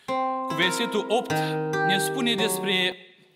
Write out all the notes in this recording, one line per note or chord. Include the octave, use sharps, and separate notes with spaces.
C4
E4
A#4
D#3
G4
F#3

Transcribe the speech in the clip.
cu versetul 8, ne spune despre